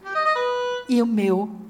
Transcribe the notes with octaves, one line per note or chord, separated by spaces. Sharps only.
G4
D#5
D#5
B4